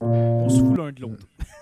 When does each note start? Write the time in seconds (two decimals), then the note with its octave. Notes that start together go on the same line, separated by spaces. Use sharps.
0.01 A#2
0.46 C3